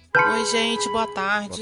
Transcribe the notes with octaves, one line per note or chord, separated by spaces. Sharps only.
G#4 B4 A5 B5 C6 G6 C#7